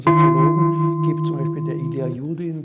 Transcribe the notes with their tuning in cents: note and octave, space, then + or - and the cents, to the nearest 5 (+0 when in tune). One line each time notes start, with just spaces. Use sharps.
D#3 +0 E4 +40 C6 -25